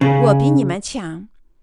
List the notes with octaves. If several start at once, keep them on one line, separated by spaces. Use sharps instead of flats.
C#3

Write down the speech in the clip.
我比你们强。